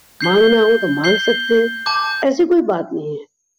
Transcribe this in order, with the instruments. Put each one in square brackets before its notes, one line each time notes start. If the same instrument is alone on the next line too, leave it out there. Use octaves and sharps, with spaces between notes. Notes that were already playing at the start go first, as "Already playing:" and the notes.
[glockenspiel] G6 C7 G7
G6 C7 G7
A5 D6 G6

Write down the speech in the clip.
मांगना हो तो मांग सकते हैं। ऐसी कोई बात नहीं है।